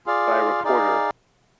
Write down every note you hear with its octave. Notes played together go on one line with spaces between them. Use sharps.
F4 G#4 D5 F5
D#4 G#4 D5 F5